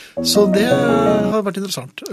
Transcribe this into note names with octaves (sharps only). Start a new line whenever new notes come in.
E2 C#5
F#3 D#5
E2 D#5
C#3 C#5
E2 G#4
F#3 D#5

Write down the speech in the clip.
Så det har vært interessant.